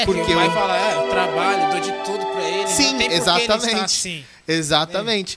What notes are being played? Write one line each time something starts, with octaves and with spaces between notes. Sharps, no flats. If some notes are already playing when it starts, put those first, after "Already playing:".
Already playing: A3 E4
B4 E5
B3 D4 G4 B4 E5
D5 G5
D4 G4 E5 A5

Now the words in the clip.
É, porque o pai o... fala, é, eu trabalho, dou de tudo para ele. Sim, não tem exatamente. Ele assim. Exatamente.